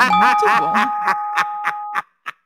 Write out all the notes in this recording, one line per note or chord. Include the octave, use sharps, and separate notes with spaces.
G#5 D#6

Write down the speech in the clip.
é muito bom.